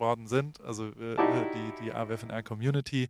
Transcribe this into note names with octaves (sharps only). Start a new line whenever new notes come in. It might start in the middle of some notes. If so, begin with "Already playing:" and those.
D#4 E4 F#4 G4 D5 A5